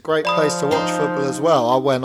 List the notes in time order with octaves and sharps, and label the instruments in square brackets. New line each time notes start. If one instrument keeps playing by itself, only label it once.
[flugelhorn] F3 [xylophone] D5 B5 D#6
[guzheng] D#4 C5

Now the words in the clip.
great place to watch football as well. I went